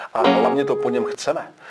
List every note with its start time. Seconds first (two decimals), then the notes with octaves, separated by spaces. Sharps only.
0.19 F#4
0.24 F#3 A#3 C#4 G#4